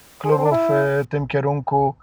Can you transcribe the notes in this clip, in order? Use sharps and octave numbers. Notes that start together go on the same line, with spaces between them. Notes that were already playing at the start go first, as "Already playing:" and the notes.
G#4
C5
C4
D4
E4